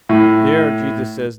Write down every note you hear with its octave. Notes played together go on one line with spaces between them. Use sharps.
A2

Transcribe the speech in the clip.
There, Jesus says,